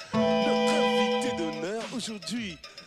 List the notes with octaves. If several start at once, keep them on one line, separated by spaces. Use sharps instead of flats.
A3 B4 G5